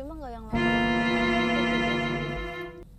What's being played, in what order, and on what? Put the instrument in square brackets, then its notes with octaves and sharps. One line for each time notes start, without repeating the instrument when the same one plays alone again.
[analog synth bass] G1 [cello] E3 F4 [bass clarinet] A#3